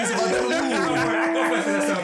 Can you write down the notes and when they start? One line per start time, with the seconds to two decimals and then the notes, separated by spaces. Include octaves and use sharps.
0.17 F#4
0.53 E4
1.63 D4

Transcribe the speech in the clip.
que se bateu no muro? Qual foi a sensação?